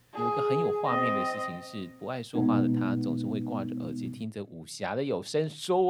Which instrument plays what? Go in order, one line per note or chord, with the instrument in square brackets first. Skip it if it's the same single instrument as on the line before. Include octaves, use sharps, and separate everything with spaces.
[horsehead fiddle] G#4
C4 D#5
[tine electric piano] B2 G#3 B3 D#4